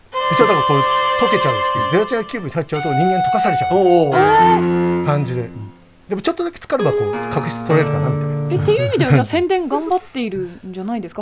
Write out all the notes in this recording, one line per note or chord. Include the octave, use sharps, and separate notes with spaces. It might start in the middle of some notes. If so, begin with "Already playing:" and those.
C5 D5
F#5
D#3
F2
G#4
A#2
D3